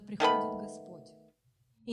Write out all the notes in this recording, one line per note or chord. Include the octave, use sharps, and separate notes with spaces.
D#3 A3 B3 B5